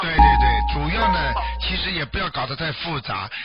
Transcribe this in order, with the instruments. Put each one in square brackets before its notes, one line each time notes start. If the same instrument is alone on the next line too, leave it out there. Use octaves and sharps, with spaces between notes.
[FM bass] A#1 [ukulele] G5 G#5 A#5
[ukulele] C5 C#5 A#5